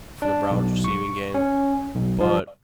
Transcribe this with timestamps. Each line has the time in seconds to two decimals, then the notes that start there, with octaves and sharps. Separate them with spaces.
0.22 D4
0.51 B1
0.84 C#6
1.34 C#4
1.95 B1
2.21 F3